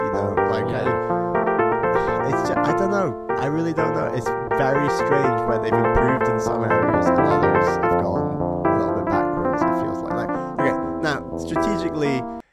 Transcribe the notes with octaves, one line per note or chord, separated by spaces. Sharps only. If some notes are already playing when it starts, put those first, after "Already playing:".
Already playing: A4 C5
G2
G2 G4 A#4
E3
A#2 A4 C5
F3
A3 G4 A#4
G4 A#4
A#2 F4 A4
G4 A#4
F3 A4 C5
G4 A#4
A#2 A4 C5
G4 A#4
F3 E4 G4
D4
A#2 D4 F4
F4 A4
A3
A3
A#2 G4 A#4
A#2
A#2 A4 C5
A#2
A#2 G4 A#4
A3 G4 A#4
F3 A4 C5
G4 A#4
A#2 A4 C5
G4 A#4
A#2 F4 A4
A3
A#2 G4 A#4
A4 C5
A3 G4 A#4
A4 C5
A#2 A4 C5
A#2
F2 A4 C5
D4
E4
F2 D4
C4 E4
D3 E4 G4
F4 A4
F2 G4 A#4
A4 C5
D3 G4 A#4
F4 A4
F2
D3
F2
G2 E4 G4
F3
E4
D3 D4 F4
F3
C4
D4
F3 C4 E4
F3
F3 D4
D4
D3 C4
E3 C4 E4
E2
E2
E2
E2 E4 G4
E3
A#3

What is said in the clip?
You know, like Yeah, I, it's just, I don't know. I really don't know. It's very strange where they've improved in some areas and others have gone a little bit backwards. It feels like like okay. Now strategically,